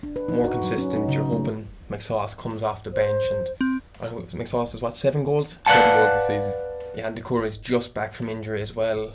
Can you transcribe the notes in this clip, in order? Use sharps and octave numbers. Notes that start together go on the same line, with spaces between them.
D4
B4
D#4
F#4
F#3
C#4
D#4
C#3
A3
C5
C4
B4 D5 F5 F#5 A5